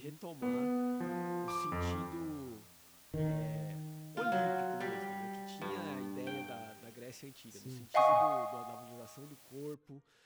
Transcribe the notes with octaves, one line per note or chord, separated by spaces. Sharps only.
B3
F3
D6
F2
D#3
F4
F#3
G3
G2
G5
D#5 F5 F#5 G#5 C#6 D#6